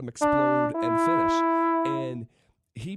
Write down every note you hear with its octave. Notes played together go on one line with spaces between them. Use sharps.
D4
E4